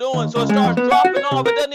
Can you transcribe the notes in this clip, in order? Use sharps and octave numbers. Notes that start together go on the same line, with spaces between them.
D#2
C#2
G#3
F2
B3
F#5
F#4
C#5
C3
A#4